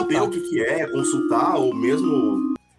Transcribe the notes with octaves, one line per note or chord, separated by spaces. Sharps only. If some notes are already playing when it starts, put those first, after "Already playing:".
Already playing: F4
F4
D#4
D4
C4
C#4
D4
D#4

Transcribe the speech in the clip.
saber o que, que é, consultar, ou mesmo